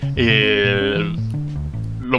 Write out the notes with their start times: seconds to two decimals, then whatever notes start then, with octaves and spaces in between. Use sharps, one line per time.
0.02 C#3
0.16 F2
0.29 C3
0.42 C4
0.64 A#2
0.81 C#4
0.95 E3
1.18 A2
1.34 D3
1.56 D2
1.73 A1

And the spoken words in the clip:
eh, lo